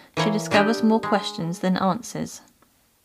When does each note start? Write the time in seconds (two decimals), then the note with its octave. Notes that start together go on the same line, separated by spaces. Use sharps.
0.17 E3 A#3 C#5
0.51 G3 D4 G4 D#5 E5 G5
1.03 G#3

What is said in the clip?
she discovers more questions than answers.